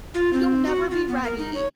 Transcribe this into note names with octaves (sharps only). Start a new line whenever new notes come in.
F4
C4
F#4
F4
B3
A#4
D#4
C#5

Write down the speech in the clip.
you'll never be ready